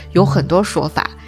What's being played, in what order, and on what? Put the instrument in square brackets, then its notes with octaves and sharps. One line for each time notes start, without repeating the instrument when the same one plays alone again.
[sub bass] C#3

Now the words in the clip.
有很多说法。